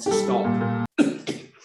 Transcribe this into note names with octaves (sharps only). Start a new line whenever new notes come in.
G4
G3 A4
G3
A#2
A#2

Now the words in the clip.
to stop?